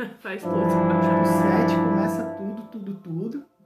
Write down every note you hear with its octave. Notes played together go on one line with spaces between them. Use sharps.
G2 E3 F3 D4 E4